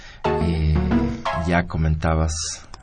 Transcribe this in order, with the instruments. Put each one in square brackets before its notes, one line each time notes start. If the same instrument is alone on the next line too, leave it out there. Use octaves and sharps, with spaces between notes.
[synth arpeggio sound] D#2 F#4 G#4 D#5 A5
A3
A#2 F#3
G#2 A#3 B3 E4
C#5 E5 F5 G#5 A#5 C6